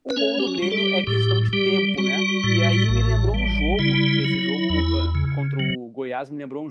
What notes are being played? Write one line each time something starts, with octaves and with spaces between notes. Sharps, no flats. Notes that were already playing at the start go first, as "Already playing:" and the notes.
B4
C#4 C#5
G4
F#4
G3
A4
G4
A2 G4
G3 G4
G3 F#4
A2
A1
G3
C#3 E4
F#3
E2
C#3
F#3